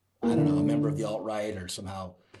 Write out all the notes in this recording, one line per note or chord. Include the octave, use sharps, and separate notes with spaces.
A#3
E3
D3